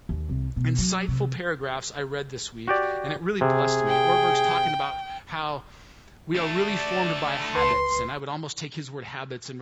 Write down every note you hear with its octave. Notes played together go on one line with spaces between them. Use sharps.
D#2
C2
B2
F#3
C3
F#4 G4 D5
C3 G#4
G5
A3 D4
D5
C#2 B4 C6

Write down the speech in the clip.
insightful paragraphs I read this week, and it really blessed me. Ortberg's talking about how we are really formed by habits, and I would almost take his word habits and